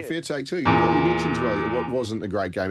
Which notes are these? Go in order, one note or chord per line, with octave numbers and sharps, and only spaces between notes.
E2 A#2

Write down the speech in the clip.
a fair take too. You, you mentioned as well, it wasn't a great game.